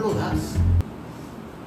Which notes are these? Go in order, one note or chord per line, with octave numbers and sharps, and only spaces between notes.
G#2 E3
D2 D#4
F1